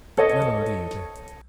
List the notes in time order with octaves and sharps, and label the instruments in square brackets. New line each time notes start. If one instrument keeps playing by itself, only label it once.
[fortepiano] A4 C#5 D#5